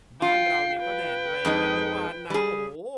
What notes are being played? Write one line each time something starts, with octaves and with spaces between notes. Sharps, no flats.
F4 G5 C7
B4 G5
F2 G#3 D#4
G3 G#4